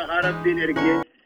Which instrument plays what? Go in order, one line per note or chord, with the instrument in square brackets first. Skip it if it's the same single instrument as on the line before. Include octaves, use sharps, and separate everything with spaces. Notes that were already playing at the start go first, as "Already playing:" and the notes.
[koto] E3 G#3 D#4
[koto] D3 [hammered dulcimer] F#3 B3 C#4 [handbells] E4 C#6 C#7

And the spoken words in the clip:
رب نرجع